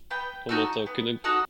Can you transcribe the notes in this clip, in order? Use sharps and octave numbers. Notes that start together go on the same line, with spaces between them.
B3 G5
D#4 F#4 A4
B3
D#4 F#4 A4